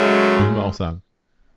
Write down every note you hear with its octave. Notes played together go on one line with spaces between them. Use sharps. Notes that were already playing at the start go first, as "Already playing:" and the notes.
Already playing: F#2 C#3 F#3 G#3 A3